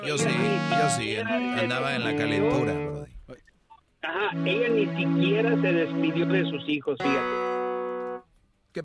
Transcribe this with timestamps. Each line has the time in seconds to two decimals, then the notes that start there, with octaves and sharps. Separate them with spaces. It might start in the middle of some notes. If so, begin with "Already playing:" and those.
0.19 D#3 F#3 A#3 C#4
0.72 F5
1.28 B3
1.98 D3
4.30 E3 C#4
7.00 F#3 B3